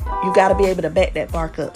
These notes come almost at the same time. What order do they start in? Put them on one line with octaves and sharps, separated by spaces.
B4 B5 G4